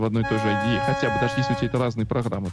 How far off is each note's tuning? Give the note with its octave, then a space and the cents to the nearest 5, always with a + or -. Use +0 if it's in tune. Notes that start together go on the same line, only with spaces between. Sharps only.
C#4 +0 G#5 +0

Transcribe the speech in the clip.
в одной и той же IDE, хотя бы даже если у тебя это разные программы,